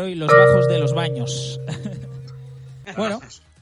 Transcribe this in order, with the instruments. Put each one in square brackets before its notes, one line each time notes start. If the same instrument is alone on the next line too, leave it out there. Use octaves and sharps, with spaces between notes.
[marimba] C3 A#4 D5 D6 F6 A#6